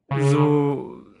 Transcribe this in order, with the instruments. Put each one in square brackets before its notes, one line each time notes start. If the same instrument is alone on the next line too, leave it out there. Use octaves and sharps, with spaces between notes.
[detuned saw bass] C#3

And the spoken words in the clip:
so